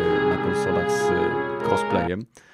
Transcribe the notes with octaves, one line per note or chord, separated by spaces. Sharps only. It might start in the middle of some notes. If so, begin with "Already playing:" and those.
Already playing: F1 F2 D#3 G#4
C3
G3 G#4
A#2
F4
C#4
G#3 A#4
A#2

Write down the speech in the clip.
na konsolach z e, crossplayem.